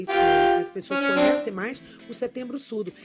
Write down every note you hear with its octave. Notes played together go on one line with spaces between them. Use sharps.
F4 G4
C#4
C#4
C4 D4